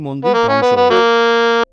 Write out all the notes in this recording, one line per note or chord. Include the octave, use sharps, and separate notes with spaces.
B3
A#3
C#4
B3
B3
F#3 A#3